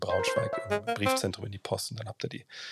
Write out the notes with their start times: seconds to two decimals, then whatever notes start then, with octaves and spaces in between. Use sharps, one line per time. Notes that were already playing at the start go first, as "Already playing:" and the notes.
0.10 C5
0.19 A#4
0.27 C5
0.36 C#5
0.53 E5
0.71 G#3
0.88 A#3
1.06 C4